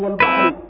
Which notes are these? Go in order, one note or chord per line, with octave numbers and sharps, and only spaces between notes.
C4 E4 B4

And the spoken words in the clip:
waalbaxri